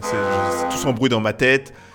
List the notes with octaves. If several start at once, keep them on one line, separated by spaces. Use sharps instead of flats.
F2 G#3 B4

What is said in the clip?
Je- tout s'embrouille dans ma tête.